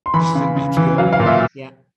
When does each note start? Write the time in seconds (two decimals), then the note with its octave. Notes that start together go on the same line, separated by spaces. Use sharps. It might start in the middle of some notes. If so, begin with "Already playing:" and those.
0.06 C6
0.14 E3 B5
0.35 C#3
0.56 C#3
0.77 E3
0.98 F#3 F5
1.13 F5
1.19 A#2
1.26 E5